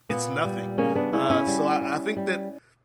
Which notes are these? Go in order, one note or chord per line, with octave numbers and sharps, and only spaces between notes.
A#2 B3
G3
C#3 A#3 C#4
B3 D4
C#3 C#4 E4
C#4 E4
G3
G3
G3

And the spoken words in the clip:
it's nothing. Uh, so I, I think that